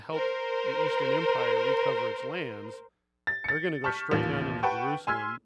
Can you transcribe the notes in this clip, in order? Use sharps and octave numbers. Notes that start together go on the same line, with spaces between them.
A#4 C5
A6
A6 C#7
A5 C#6 F6 G6 B6
A1 D#2 A#2
B4 F#5 G5 A5 C#6
G#5 C6 E6 F6 G#6 B6